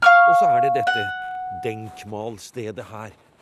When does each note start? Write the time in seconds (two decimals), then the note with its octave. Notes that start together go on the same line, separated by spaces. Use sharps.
0.02 F5 C#6 F6
0.87 F#5